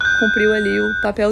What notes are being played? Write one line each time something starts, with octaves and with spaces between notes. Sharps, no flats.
F#6 G6